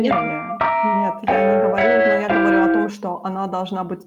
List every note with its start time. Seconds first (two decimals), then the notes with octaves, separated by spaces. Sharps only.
0.11 F5 D6
0.61 E5 A#5 D6
1.28 A4 C#5 D#5 F5 G5
1.78 E4 C#5 E5 F#5
2.30 E4 G4 C5 F5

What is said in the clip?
Не-не-не. Нет, я не говорю, но я говорю о том, что она должна быть...